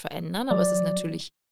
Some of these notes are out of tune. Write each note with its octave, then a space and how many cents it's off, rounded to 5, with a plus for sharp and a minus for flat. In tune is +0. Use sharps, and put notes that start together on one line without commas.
F#3 -25 D5 +0